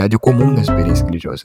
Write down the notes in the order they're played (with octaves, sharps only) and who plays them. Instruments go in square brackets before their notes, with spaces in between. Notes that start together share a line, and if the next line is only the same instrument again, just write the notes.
[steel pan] C#5
[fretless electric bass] D3 [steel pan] G#4
[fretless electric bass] F#1 [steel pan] C4 E5
[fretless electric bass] B1 F#2 [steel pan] D4